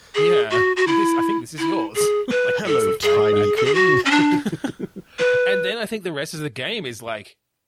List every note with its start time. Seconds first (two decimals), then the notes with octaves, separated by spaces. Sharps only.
0.15 G#4
0.51 F#4
0.76 F#4
0.87 E4
1.58 E4
1.95 G#4
2.31 B4
2.67 A4
3.03 G#4
3.56 A4
3.65 G#4
3.75 F#4
4.05 C#4
4.11 D4
5.19 B4